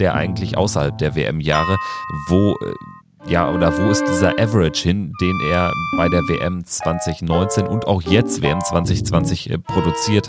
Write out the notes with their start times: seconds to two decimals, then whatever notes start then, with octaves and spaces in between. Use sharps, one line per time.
0.12 F2 A2
1.53 C6 D#6 A#6 E7
3.26 D4 C5
5.16 D6
5.93 B3 C#4
6.80 D#5 F#5 G#5
7.31 A4 C#5 F5 C6
8.06 A#3 C#4 D4 G4
8.43 D5 F5 G5 B5 C6
8.84 D2 G2 A#2
9.14 A#1 D#3 C#4
9.68 E4 A#4 A#5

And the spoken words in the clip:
der eigentlich außerhalb der WM-Jahre? Wo äh, ja, oder wo ist dieser Average hin, den er bei der WM 2019 und auch jetzt WM 2020 äh, produziert